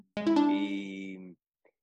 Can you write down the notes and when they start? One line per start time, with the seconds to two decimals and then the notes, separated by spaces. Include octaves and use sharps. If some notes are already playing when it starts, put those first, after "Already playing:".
0.17 G#3
0.27 E4
0.36 D4